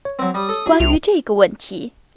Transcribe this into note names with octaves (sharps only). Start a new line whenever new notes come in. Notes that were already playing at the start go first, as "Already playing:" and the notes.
C#5
F#3 C4
G3 D#6
A4
F4 F#4 G#4 E5
C2 F7